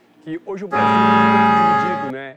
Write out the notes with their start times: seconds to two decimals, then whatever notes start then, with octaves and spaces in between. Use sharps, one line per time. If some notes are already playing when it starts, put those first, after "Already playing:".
0.72 A2 G3 C#4 G#4